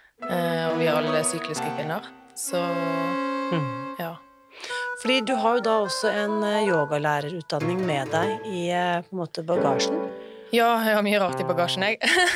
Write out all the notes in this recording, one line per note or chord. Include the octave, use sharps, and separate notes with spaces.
B3 B4 E5 E6
E3 E4 A#4
C#5 C#6 D#6
C3 A#3 F#5 G5 A5
C#4 C5
B4
A4
C4
A#4
D5
C5
B4
C#5
E4
A3
B4
B2 F#3 F4
F#3 D#4
D#4
A2 D3
E4 A4
G3 A3 C#4 B4
C3